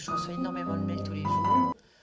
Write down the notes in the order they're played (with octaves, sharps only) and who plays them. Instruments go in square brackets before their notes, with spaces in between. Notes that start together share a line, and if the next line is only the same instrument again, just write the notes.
[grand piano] F3 [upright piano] D#6
[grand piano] C4
G2
G2
[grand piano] F3 [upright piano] B5
[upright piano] B5
[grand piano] C4